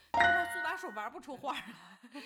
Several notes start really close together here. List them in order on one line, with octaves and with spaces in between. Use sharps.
A#5 F5 A#6 F#6